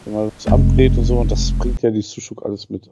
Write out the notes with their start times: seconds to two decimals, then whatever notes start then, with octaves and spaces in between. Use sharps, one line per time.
0.47 F1 G#3